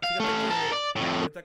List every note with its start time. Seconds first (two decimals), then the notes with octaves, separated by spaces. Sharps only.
0.04 F5
0.20 A3 C#4
0.50 A#4 A5
0.72 D5
0.96 F2 A2